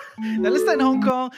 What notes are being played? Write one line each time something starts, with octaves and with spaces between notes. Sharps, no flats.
A3
F#4
A4
C4
G#3